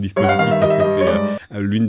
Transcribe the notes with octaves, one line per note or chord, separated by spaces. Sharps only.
G2 C#5
F#5
F5
D#3 F5
E5
G3 D#5
E5
G2 D#5
C#5
G#2 D5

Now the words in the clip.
dispositif parce que c'est l'une